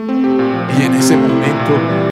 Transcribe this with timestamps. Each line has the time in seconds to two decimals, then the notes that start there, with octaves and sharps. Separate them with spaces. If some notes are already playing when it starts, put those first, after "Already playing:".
Already playing: A3
0.09 C4
0.24 G4
0.39 A#2
0.54 F3
0.69 C4
0.84 F4
0.99 C3
1.14 A3
1.29 E4
1.44 A#2
1.59 A#2
1.74 E3
1.89 G3